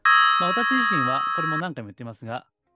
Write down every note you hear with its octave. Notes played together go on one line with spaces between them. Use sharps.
C#6 D#6 E6 G#6 A#6